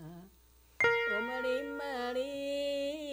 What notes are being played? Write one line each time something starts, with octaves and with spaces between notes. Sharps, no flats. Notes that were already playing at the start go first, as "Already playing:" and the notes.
A#4 C7